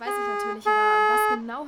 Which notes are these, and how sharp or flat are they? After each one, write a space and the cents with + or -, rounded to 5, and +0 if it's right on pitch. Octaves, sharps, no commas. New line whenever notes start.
G#4 -25
G#4 +45